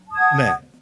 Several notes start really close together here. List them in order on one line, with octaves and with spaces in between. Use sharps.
A5 D#6 G#6 F#5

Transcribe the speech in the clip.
Ναι,